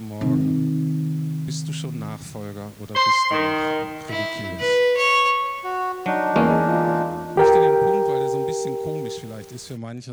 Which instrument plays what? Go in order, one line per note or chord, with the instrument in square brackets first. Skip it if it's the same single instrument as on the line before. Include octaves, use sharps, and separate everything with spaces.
[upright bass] C3 D#3
[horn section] C6
D#3
[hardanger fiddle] E4
B4
C#5
[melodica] F#4
[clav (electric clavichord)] F#3 [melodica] D4 D#4
[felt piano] E2 [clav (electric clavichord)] G#3 A#3 C#4
[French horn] F4
[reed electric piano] G4 A#4 G5